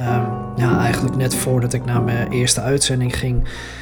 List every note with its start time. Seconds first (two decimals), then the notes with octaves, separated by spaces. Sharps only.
0.07 B2 G#3 F#4
0.61 F4
0.70 F#2 D3 F3 G#3 F#4
1.33 B2 G3
1.95 G2 D#3 G#3 F#4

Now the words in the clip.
um, ja, eigenlijk net voordat ik naar mijn eerste uitzending ging,